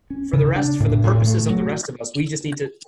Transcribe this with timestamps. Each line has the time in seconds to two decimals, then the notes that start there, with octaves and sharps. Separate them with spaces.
0.10 C#4
0.33 C#3
0.56 D4
0.80 A2
1.03 A2
1.26 A3
1.50 F#3